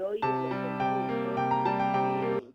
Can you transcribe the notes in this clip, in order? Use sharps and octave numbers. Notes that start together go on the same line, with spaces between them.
C3 A5
G3
C3 G5
A#3
C3 G5
A#5
G3 A5
G5
C3 G5
A#3